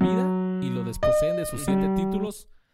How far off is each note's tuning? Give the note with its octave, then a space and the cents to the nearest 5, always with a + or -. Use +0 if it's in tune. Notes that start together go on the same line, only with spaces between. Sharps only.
F#3 +0
D#5 -40
G3 -35